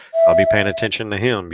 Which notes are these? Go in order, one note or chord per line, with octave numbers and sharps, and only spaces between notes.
E5